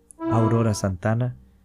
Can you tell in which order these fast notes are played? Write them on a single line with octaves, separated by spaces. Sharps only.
E4 B2 A#3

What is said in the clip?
Aurora Santana,